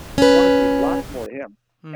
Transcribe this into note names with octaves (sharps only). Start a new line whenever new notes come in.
C#4 B4